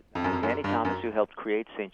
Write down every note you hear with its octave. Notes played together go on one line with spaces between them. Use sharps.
F2
F#2
F2
F#2
G2
F#2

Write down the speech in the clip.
uh, Danny Thomas, who helped create St.